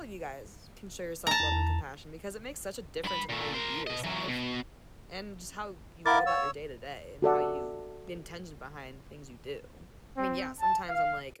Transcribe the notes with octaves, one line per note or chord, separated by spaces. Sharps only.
A5 A#5
E2
E2
G2 B5
A#2 A3
A#4 C5
B2 D#5
E3 F#3
B2
E4 A#4 F5 F#5 D6 A6
C#5 E6
F#4 A4 D5 F#5
C4
A5
F5